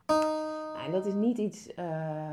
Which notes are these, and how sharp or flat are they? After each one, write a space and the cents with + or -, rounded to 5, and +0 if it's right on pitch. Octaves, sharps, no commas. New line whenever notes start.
D#4 -5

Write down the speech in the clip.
Nou, en dat is niet iets